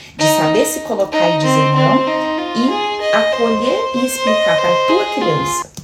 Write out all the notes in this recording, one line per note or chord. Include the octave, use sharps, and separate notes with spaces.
D#4
D#4
C4
C4
D#4
F4
G#4
D#5
C5
C5
C5
D#5
C5
G#4
F4